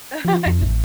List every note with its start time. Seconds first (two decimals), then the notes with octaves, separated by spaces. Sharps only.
0.25 F3
0.46 F2
0.61 A1